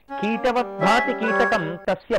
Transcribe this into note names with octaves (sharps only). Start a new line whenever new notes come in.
C#4
A#3
G3
C#4 E5
G3
B4
G3 C#5
G3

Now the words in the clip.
కీటవద్భాతి కీటకం తస్య